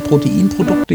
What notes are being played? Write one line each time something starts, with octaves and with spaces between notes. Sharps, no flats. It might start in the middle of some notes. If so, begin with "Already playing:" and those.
Already playing: D4
B3
D4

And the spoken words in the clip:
Proteinprodukte